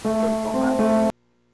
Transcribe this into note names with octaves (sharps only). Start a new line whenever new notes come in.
A3
C4
A3